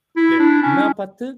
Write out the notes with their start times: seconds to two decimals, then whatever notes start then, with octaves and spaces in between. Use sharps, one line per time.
0.16 E4
0.39 D4
0.62 C#4